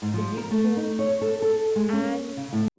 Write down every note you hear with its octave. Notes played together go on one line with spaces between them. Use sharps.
G#2
F3
A#4
A3
D#4
C#5
A4
A4
G#3
C#4
C#3
A2